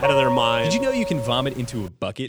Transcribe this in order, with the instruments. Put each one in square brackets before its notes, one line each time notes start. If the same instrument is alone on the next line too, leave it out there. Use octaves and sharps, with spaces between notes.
[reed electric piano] C#5 A#5